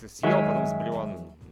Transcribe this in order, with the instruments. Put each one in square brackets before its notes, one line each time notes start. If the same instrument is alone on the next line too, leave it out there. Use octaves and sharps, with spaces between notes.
[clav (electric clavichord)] D#3 F#3 G#3 [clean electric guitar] E5 G#5